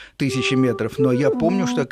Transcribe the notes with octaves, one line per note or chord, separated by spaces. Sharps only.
G4
A4
B4
A4
B3
A3
B3